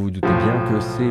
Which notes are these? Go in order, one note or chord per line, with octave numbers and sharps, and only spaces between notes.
B1 A2 F3